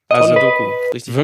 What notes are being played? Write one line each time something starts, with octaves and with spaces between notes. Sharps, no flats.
D#5
B4